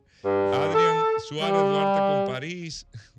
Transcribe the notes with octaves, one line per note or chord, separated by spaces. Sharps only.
G2
A4
G3